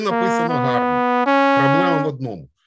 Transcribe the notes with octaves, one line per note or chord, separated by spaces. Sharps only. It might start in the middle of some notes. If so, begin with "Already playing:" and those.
A#3
B3
C#4